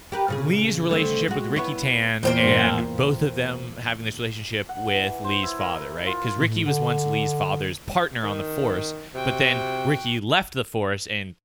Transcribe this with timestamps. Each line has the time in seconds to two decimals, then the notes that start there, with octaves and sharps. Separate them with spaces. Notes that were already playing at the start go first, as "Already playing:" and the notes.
0.12 G4 A#4 B4
0.28 A#2 C#3 G#4
0.89 D3 A3 C4
1.28 G#3 F#4
1.56 B3 E4 C#5
2.23 E2 A#2 A#3 C5 G5
4.69 F#5
4.94 E3
5.24 C5
5.43 E4
5.59 A#4
6.07 F4
6.62 D3
8.23 D#3
9.14 C3 F#4 G5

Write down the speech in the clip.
Lee's relationship with Ricky Tan and Yeah. both of them having this relationship with Lee's father, right? Because Ricky Mm-hmm. was once Lee's father's partner on the force, but then Ricky left the force and